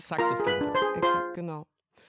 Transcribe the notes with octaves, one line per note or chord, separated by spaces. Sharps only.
F4 A#4 A#5
G#4
B4 B5
D4
C5 C6
G#4
F4 C5 C6